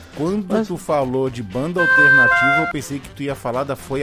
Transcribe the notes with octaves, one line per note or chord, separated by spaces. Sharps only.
C5
C5
F5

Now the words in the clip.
Quando Mas- tu falou de banda alternativa, eu pensei que tu ia falar da Foi